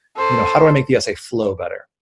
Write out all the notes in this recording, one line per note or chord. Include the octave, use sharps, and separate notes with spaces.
A4 C5